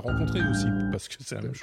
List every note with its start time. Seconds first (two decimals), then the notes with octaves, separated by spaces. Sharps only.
0.08 A1 F6
0.40 G2 G3 G6